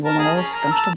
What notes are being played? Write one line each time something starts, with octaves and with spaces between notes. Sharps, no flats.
A#4 A5
G#4
C#4
A#4 A#5
A5 E6